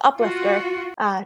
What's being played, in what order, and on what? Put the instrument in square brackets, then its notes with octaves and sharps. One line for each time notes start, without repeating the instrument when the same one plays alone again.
[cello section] F4 F#4